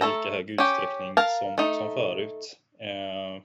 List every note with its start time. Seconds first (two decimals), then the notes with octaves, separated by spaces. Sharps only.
0.01 A3 A4 A#5
0.58 C#4 G4
1.17 A#4 F5 A5
1.58 A3 D#4